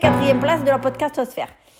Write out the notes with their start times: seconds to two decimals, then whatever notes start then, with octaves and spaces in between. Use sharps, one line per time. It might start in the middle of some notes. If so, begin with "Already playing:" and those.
0.03 A#1 B2 F#3 B3 G#5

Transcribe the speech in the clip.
quatrième place de la podcastosphère.